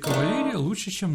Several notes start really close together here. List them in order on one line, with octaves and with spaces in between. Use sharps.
D#4 D#3 D4 A3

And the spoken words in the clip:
кавалерия лучше, чем